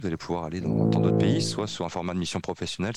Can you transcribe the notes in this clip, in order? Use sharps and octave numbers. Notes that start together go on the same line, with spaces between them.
A1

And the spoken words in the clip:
Vous allez pouvoir aller dans dans d'autres pays, soit sur un format de mission professionnelle,